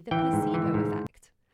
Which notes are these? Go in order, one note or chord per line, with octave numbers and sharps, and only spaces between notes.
E3 G5
G#2
E3
G#2